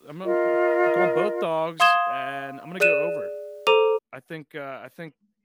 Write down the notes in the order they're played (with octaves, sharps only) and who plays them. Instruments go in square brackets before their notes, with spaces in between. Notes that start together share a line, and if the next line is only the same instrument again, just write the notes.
[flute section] F4 A#4 D#5
[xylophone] F5 C6 D#6 G#6 E7 G7
G#4 D5 F#6 D#7 E7
A4 C5 A#5 D6 D#7 F7